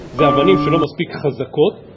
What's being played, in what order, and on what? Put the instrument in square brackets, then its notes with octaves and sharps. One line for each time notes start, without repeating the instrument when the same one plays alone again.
[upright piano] D3 C#5 [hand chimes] D6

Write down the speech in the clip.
זה אבנים שלא מספיק חזקות,